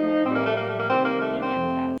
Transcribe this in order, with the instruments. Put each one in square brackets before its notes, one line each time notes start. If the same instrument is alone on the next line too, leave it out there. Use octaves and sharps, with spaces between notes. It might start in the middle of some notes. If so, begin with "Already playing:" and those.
Already playing: [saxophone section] F3 A3 D#4
A2 G3 C4
A#3
A3
A#3
A3
A#3
C3 D#3 G3 C4
A#3
A3
A#3
D4
C4
F2 C3 F3 A3